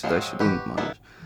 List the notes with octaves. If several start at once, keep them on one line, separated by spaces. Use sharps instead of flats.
F3 F#3 G#3 C4
F#4 G4 B4
A3 B3 E4 A#4